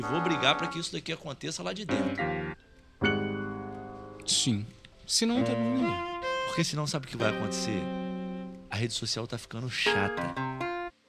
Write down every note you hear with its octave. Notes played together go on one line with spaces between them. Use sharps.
B3 C#4 D4 G#4
G2 C4 C#4
D#2 F3 G4 F5 A#6 B6
G#1 G3 G#3 F#6 C#7 F#7
A#2
F4
C5
F#3 C4 G4 D#5 G5
A#3 G#4
F2
C3
F4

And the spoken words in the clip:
vou brigar para que isso daqui aconteça lá de dentro. Sim. Se não, também, né, Bernardo? Porque senão sabe o que vai acontecer? A rede social tá ficando chata,